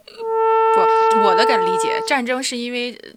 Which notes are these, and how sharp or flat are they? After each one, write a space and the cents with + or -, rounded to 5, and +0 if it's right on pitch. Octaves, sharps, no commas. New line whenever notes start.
A4 +25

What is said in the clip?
不，我的感理解，战争是因为